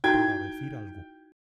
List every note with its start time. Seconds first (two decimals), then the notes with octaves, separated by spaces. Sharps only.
0.04 D#4 E4 F#4 G5 G#6